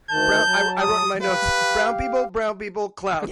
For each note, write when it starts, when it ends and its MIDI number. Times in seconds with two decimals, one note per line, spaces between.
0.10 0.43 38
0.10 0.43 51
0.10 0.43 81
0.10 0.70 91
0.45 1.03 54
0.45 1.03 81
0.80 1.13 87
1.23 2.25 67
1.23 1.90 71
1.23 2.25 77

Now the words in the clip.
brown. I, I wrote in my notes: brown people, brown people, clouds.